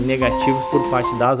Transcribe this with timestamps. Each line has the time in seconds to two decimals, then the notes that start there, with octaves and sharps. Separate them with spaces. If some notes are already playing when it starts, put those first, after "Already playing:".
Already playing: C4
0.22 C6
0.27 C5 A#5
0.41 A5
0.72 F4 A#5
1.04 C6